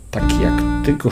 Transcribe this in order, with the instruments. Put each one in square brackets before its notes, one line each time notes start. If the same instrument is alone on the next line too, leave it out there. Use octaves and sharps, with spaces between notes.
[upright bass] D#1 A#1 [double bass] D4